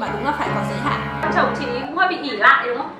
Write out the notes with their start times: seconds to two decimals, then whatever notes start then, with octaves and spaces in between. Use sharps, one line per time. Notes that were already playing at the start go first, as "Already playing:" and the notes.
0.07 D2
0.46 C#3 G#3
0.86 D2
1.25 C#3 G#3